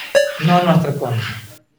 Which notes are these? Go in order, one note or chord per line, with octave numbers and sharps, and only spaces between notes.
C#5 D5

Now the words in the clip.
no a nuestra contra.